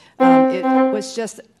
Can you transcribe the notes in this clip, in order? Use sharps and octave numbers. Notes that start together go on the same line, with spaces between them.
C4
C4